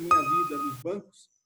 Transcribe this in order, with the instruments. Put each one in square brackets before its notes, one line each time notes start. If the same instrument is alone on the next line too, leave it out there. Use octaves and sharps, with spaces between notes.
[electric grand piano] D#6